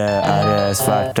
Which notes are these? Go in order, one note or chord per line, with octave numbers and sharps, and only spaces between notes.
A5
D#3
D#5
C#5
C3